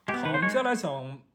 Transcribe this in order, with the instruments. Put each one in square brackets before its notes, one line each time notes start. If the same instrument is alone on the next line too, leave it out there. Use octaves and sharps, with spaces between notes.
[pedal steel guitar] G#3 G4
B3
D#3 B4
C5
G#3 C#5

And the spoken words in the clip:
好，我们接下来讲。